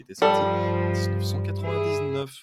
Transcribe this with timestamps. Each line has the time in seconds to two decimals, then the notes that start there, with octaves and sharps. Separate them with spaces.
0.22 G2 F3 G3 A4
1.60 E4 G#4